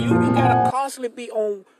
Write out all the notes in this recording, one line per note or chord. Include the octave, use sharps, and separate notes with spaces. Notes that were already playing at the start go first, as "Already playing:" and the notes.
Already playing: A#2
F3
A#2
G#5
A#2 F#5